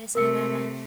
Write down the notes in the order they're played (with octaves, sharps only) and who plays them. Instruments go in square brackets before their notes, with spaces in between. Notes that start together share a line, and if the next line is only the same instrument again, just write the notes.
[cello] C3 A3 [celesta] A#4 E6 C#7